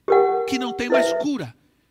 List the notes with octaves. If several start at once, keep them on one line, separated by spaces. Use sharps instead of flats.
G4 A#4 F#5
E4 B4 E5